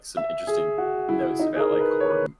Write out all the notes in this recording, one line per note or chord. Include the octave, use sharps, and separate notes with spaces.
E5
G#4
F#4
E4
D#4
G#4
A#4
B4
C#5
B4